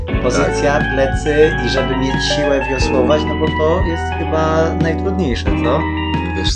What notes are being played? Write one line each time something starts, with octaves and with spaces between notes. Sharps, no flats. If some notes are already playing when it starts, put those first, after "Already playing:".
F#3 A3 C#4
F#5
G5
G#5
G5
F#5
G5
C#3 F#3 A3 G#5
G5
B5
A#5
G#5
G5
G#5
A5
F#3 A#3 D#4 G#5
B5
B5
B5
A#5
F#5
F#3 B3 D4 G#5
D#3 G3 C4
A#5
B5
A#5
G#5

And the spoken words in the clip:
pozycja, tak. plecy i żeby mieć siłę wiosłować, no bo to jest chyba najtrudniejsze, co? Wiesz